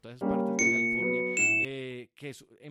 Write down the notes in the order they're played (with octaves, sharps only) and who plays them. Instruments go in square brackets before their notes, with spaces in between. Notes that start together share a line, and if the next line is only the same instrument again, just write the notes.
[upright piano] G3 A#3 C#4
[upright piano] A#2 [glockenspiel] C#7
[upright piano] F#3 B3
[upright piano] A2 [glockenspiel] E7